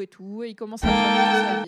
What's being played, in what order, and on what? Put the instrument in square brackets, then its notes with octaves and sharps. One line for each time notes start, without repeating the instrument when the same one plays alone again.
[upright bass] G#3 D#4 [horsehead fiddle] A#3 A4 [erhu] G5